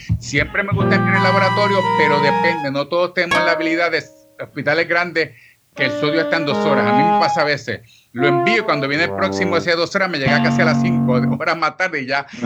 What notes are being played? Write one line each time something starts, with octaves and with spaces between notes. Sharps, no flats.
A#2 F3 G3 G4
B5
A#4
G#5
D#4 C#5
D4
G#3 A#4
G#5
F4
A3
G2
C#3 A#3 F5 A5